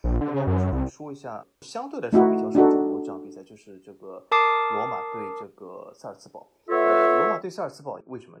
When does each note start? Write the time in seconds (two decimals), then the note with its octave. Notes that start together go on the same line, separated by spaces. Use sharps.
0.04 A#1
0.21 D3
0.34 C#3
0.47 F#2
0.72 C2
2.13 A3 D#4 E4 F#4
2.55 D4 D#4 F#4 A4
4.32 A#4 A5 D6 D#6 C7
6.69 B3 F4 A4 C#5 E5